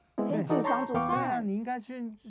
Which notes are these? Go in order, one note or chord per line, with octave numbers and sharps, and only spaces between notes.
G#3 B3 C4 E4
E3
E3 D#4 F#4 A4 D5
C#5 A5 A#5 C6 C#6 G6
E2 B3 F5 G5 C#6 D6
B2